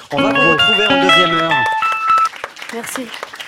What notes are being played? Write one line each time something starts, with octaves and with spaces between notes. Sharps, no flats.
C#4
C#5
F5
C#4
E5
E5
A5
E6
E6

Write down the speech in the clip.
On va Bravo. vous retrouver en deuxième heure. Merci.